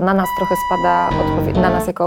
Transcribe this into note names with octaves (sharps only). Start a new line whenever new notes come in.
B5
F2
F#1 D#2 D#3
A#1 A3